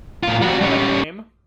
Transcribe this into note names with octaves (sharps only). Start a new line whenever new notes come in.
A2 F4
G3 F#4
G3 C#4